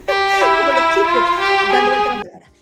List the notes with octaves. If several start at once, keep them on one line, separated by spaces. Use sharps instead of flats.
G4
E4
E4
F4
G4
G#4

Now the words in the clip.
como los chistes, dando vueltas las palabras.